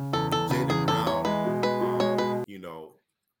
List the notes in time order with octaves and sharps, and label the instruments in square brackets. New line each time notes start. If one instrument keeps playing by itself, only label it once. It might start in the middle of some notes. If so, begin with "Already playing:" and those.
Already playing: [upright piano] C#3
[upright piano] E2 [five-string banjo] A4
[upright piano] E2 [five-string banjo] A4
[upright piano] C#3 [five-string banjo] B4
[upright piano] E2 [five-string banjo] G#4
[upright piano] E2 [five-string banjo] A4
[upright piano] E3 [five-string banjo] C#5
[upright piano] G#3 [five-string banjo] B4
[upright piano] B2
[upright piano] G#3 [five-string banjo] B4
[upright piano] B2
[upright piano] G#3 [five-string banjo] C#5
[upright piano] B2 [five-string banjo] B4